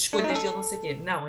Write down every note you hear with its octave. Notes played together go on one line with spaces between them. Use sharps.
D4
A3
D#4
C#4
A4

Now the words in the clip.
escolhas dele, não sei o quê. Não,